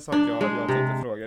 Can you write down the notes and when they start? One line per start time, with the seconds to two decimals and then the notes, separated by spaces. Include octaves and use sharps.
0.12 D4
0.41 G#3
0.68 C3